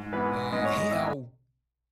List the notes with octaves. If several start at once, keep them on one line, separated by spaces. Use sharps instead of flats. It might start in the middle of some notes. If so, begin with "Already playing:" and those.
Already playing: G#2
E3 B3 B4
G#2 D#5
C#5
D#5
E3 B3 E5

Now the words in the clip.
é, real.